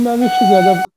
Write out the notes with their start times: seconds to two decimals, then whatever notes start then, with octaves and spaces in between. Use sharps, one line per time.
0.22 F#5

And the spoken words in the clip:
מעריך שזה אגב,